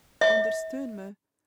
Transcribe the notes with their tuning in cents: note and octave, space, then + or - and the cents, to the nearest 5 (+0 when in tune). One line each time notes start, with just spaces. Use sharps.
E5 -45